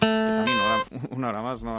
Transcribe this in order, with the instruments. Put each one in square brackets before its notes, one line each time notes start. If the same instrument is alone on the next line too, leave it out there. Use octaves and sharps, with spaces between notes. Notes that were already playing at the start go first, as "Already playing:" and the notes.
[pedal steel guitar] A3
C5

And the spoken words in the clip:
también una, hora más ¿no?